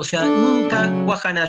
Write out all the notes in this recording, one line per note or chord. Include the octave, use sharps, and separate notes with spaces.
D4 A4
C#3 F#3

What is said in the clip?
O sea, nunca cuaja nada.